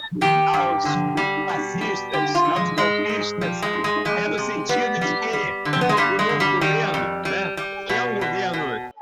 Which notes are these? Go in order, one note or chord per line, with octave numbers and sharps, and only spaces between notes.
D#3 G4
G2
D3
G3
B2
G3
D3 G4
F4
F2
G#3
G#2 G#3
G#2
F3 G3
G#3
G#2
G#3
F2 G#3
C3
G3 B3
G3
G3
D3
C4
B3
G#3
G2 G3
G#3
D3
G3
D#3 G3
F2
G3
G3
B2
B2
B2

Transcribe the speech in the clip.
aos fascistas, aos golpistas, é no sentido de que o novo governo, né, que é um governo